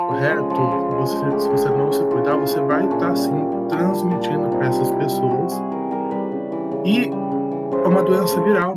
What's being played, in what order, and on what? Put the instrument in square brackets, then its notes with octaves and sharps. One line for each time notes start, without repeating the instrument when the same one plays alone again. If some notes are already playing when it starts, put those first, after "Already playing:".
Already playing: [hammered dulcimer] F3 A4
C#3
G#3
F3
C#3
G#3
G#3
A3 G4
C#3
E3 F#4
C#3
E3 F4
C#3 F4
C#3 E4
C#3 D4
A#2 C#4
G3
A#2
G3
G3 D4
G3
A#2 D4
G3
C3 D#4
C3
C3 E4
G3
C3 F#4
G3 G#4
E3 A#4
G3 A#4
G3 B4
C#3
E3
C#3
C#3
G3
C#3
E3
C#3 C5
C#3
A3
C#3